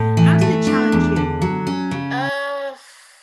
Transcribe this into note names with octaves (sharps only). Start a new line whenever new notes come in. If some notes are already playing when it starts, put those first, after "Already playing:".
Already playing: A2
E3
A3
D4
E2
D3
F#3
C#4
C#3